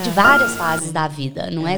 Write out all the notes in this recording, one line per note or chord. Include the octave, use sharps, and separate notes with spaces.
F6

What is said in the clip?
de várias fases da vida, não é.